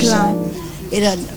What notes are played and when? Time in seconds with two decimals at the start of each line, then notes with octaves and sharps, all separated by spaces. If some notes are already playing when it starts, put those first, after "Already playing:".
Already playing: G#2 F3 A#3 D4
0.17 G#5